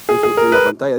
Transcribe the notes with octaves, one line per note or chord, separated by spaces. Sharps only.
G#4
G#4
A#4
B4